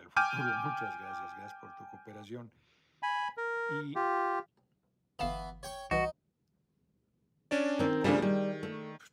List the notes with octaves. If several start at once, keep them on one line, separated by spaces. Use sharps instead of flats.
G5 G#5 D6 F6 G6 D#7
G#5 B5
A#4
F4 G4
G1 E3 B3 F5 E7
C#5 G5 C#6
C2 E3 D#4 F#4
C#4 D4 D5
D#3 C4
C#3 F3 G3 A3 A#3 D4
D#3 G3
A3